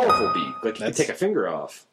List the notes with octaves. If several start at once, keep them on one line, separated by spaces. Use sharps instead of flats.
D#6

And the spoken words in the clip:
powerful beak. Like you That's- can take a finger off.